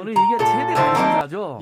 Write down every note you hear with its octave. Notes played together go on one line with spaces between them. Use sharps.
A#5
A#2 A4
A2 D3 C5
D#3 A#3 C4 D4 D#4